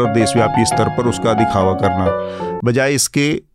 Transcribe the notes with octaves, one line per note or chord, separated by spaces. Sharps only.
C#3 C#5 F5
C#5 F5
G#1 F5 G#5
F#5 A5
G#1 F5 G#5
F#2
F#5
A3 F5 G#5
D5 F#5
C#4
F5 G#5
F#2 B4 D5
F3 A4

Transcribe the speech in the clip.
और देशव्यापी स्तर पर उसका दिखावा करना। बजाय इसके,